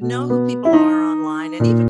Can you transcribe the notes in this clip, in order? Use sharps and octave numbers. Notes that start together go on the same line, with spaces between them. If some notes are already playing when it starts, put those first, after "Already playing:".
Already playing: B2
B3
E4
D#4
A#2